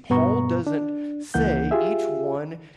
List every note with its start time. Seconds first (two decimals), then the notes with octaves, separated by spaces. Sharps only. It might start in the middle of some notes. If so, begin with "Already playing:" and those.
0.10 G2 B2 B3 A#5 C#6
0.67 D4
1.34 C#2 E3 A#3 F#5 G6
1.71 F4 G4 G#4 E5